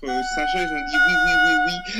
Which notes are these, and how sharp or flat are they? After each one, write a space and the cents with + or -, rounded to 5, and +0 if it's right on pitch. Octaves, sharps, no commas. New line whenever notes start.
F#5 +10
F#5 -30